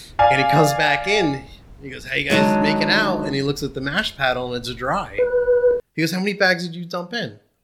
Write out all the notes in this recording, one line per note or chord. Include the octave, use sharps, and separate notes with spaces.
D5 F5 G#5
D3 D#3 F#3 G#3
B4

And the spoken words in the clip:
And he comes back in. He goes, How you guys making out? And he looks at the mash paddle and it's dry. He goes, How many bags did you dump in?